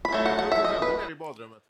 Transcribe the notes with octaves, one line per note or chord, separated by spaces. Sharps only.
B5
F#3 A3
F#5
F#5
E5
D#5
B4